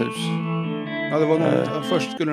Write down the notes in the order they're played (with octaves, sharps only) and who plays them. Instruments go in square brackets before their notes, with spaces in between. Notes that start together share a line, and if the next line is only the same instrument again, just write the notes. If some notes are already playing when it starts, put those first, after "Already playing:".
Already playing: [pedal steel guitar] A3
E3
A3
D3
E4
D3
A3
A3
C4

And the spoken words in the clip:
hus. Ja, det var någon, Eh. först skulle